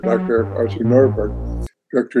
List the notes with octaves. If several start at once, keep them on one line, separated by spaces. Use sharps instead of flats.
F#3
G2
A#2
G#2
A#1